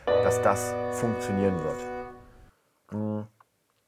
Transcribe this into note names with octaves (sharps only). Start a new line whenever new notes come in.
F2 A2 B3 F#4 B4 D5 D#5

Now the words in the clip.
dass das funktionieren wird. Mm.